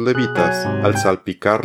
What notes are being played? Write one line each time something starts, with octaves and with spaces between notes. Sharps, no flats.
B2 G#4 F#6
F#3 G#5
G#2 C3
G5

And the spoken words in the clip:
levitas al salpicar